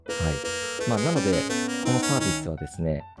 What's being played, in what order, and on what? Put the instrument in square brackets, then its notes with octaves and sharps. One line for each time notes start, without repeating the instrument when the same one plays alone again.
[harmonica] A#3 [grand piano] B4
[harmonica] A#3 [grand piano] B4
[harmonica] A3 [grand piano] B4
[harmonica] G#3
[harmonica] G3 [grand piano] C#4
[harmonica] G#3
[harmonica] A3 [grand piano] B3
[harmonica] A#3
[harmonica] C4 [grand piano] D#4
[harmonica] C#4
[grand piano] D#3 [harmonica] C#4